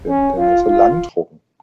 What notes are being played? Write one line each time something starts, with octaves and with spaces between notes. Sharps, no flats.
C#4
F4
F4